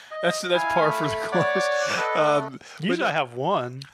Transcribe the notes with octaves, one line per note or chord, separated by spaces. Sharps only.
D#5
E4 F5 G#5
A3 B5
C#5 D5 F#5 D6
A4 B4 D#5
A3